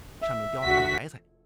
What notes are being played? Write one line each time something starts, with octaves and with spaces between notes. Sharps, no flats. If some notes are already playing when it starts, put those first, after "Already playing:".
E5
D2 F#4 B6